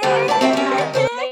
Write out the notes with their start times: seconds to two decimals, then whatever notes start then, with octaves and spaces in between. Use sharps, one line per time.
0.03 D2 G3 C5
0.28 G#2 E4 D5 A5
0.41 C4 F#4 E5 G5
0.53 G3 C#4
0.78 D#3 D#5
0.93 C#3 C5 A5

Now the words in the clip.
No, no gritaba, no